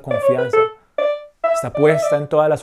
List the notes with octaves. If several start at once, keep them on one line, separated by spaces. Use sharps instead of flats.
D5
C#5
B4
A4
D5
E5
D5
E5
D5